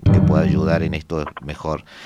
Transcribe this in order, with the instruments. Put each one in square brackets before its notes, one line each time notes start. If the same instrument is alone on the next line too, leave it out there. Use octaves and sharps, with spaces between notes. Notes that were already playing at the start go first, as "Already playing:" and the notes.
[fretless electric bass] G2 D#3 F#3